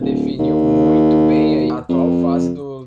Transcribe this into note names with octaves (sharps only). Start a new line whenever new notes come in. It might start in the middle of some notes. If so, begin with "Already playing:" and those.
D1
D#2
F2